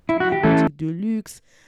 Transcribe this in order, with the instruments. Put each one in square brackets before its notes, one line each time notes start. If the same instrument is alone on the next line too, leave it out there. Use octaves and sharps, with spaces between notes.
[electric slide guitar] E4
F#4
G4
E3 A3 C#4 E4 A4